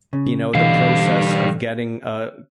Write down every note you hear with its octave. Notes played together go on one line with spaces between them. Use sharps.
C#3
B2 D3 E3 G3 F5